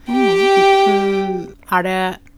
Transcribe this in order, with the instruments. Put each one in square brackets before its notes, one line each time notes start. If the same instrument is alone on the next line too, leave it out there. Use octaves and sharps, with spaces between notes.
[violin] G4 G5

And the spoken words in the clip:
Mm. Um, er, det,